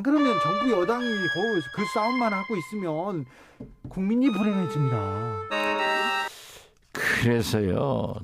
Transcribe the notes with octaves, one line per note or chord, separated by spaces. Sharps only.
D5
G#6
C6
D#6
A4
G#3 D#4 C#5 A#5 D#6 E6
G4 A#5 E6